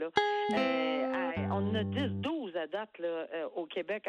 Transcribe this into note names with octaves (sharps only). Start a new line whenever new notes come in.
G#4
C4
G2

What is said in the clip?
Là. Mm. Euh, on a 10, 12 à date là, euh, au Québec.